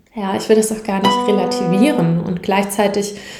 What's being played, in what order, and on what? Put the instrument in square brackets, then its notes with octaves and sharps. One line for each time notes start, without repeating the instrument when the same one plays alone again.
[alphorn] B3 [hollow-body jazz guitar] B5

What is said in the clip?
Ja, ich will das auch gar nicht relativieren. Und gleichzeitig